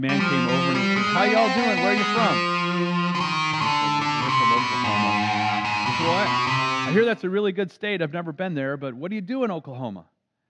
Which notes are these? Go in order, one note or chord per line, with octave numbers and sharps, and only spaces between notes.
G3
F3
F3
G3
G#3
B3
C4
B3
B3
G#3
F3
D3
D#3
D#3
D3
D3
B2
C3
B2
G#2
G#2
B2
G#2
B2
B2
C3